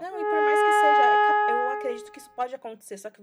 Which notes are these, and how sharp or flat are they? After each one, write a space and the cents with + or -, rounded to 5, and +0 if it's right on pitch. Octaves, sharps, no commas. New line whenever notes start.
G#4 +15